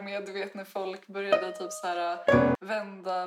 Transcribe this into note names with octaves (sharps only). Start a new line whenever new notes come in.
D#5
F1 B3 C#4 C#5 D5